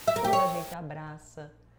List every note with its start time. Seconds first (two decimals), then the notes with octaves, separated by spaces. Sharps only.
0.08 E5
0.16 A#4
0.24 G4
0.33 C#5